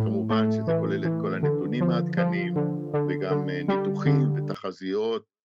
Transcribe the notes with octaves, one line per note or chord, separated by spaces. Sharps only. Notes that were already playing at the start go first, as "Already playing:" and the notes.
Already playing: A2
A3
E3
E3
D3
F3
F3
D3
D3
D3
G3
D3